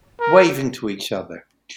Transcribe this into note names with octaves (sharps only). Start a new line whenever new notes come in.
A#4